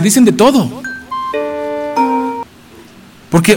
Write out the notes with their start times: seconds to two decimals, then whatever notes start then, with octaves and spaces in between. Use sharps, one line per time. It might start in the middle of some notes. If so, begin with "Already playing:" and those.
0.85 G6
1.12 C6
1.34 D4 A4
1.97 C4 A#4 A#5